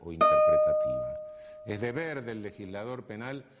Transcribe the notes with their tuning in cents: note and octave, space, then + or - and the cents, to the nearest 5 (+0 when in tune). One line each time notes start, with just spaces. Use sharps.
D#5 -20